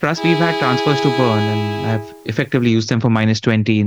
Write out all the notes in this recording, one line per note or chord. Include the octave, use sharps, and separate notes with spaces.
E4 G#4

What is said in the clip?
Plus, we've had transfers to burn, and I've effectively used them for minus twenty in